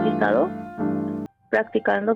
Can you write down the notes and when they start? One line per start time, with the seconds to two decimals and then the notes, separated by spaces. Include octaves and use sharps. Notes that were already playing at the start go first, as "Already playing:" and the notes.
Already playing: G2 E3 A3 D4 F4
0.78 G2 E3 A3 D4